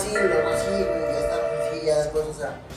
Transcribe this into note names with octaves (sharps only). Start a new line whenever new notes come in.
A#4 D5 E5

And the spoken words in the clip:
así, luego así, güey, ya estábamos así, ya después, o sea,